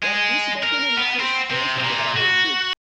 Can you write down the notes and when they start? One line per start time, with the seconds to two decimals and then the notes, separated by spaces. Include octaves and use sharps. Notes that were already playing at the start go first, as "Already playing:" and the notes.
0.03 G#3
0.63 A#4
0.97 B3
1.19 C4
1.50 C3
1.83 A#2
2.16 F#4